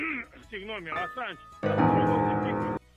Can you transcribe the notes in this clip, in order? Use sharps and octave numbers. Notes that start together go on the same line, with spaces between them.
D#6 A6
G#1 B4
A#1 E2 G#4